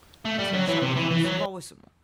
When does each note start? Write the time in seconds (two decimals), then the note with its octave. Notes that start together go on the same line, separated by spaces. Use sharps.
0.25 A3
0.39 G3
0.54 F#3
0.67 E3
0.82 C3
0.96 E3
1.11 E3
1.25 F#3